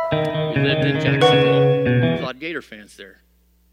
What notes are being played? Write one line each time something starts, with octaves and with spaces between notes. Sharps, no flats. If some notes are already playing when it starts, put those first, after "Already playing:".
Already playing: E5 B5 E6
D#3
D#3
C#3
D#3
C#3
D#3
C#3
D#3 B4 F#5 C#6
C#3
B2
E3